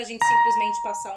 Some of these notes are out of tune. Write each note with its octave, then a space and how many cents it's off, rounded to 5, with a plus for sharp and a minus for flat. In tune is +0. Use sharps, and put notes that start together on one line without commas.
A#5 +15